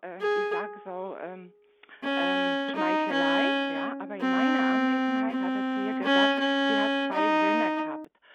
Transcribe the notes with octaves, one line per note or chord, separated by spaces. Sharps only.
G#4
C#4
D#4
C#4
C4
C4
C#4
C#4
D#4